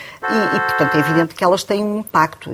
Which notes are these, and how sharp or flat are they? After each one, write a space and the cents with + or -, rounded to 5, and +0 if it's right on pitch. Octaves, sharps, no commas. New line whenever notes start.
F#4 +0 A4 +0 C5 +0